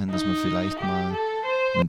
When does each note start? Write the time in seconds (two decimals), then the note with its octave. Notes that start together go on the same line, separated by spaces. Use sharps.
0.11 D#4
0.78 G4
1.12 A4
1.45 C5